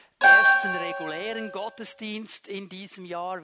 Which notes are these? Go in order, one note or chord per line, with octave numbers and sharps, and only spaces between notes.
C#5 G5